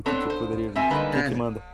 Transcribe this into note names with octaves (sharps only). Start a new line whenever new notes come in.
B3 C4 D4 A4 C#5
C5
B2 C4 E5 G#5
D3 G3 G#3 A#3 D#4 B4